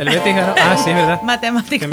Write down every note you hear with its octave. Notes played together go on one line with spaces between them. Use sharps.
D3 A#3 C4
F3 A3
D3 A#3 C4
F3 A3